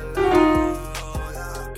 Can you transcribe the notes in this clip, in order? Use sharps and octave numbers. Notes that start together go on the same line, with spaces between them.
G4
F#4
D#4 F4